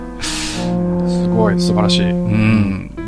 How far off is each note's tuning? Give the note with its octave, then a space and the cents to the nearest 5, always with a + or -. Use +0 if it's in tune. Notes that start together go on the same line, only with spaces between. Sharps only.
F3 +20